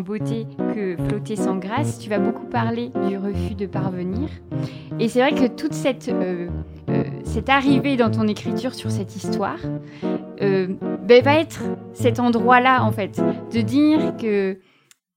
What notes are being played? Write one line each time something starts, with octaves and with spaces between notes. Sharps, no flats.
C#3
F#3 B3 D#4
C#3
F#3 B3 D#4
A#2
G3 C4 F4
A#2
G3 C4 F4
F2
C3 D#3
F2
C3 D#3
D#3
F#3 A#3 D4
D#3
F#3 A#3 D4
D#2
C#3 F3 A3
D#2
C#3 F3 A3
A2
F3 A3
A2
F3 A3
D3
F#3 A#3 D#4
D3
F#3 A#3 D#4
A2
F#3 A#3
A2
F#3 A#3
A2
F3 G#3 B3 E4
A2
F3 G#3 B3 E4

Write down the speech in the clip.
beauté que flotter sans grâce, tu vas beaucoup parler du refus de parvenir. Et c'est vrai que toute cette, cette arrivée dans ton écriture sur cette histoire ben, va être cet endroit-là, en fait, de dire que